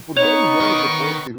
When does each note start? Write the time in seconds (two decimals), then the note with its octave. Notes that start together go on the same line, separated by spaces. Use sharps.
0.17 B3 D#4 C#5 C#6 F7
0.60 D#3